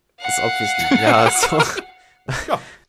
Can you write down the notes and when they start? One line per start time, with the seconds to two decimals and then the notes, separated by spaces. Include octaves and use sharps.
0.21 F5 F#5